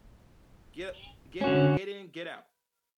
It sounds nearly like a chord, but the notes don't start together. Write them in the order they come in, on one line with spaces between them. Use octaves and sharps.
C#4 F#4 D3